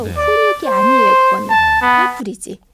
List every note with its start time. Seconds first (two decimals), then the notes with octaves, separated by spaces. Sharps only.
0.18 D5
0.66 C5
1.50 A5
1.82 B3